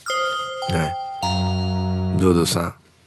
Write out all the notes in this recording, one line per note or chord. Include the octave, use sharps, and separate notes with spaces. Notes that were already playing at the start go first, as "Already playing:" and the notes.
C5 D#6 F6
G5
F#2 F5 A#5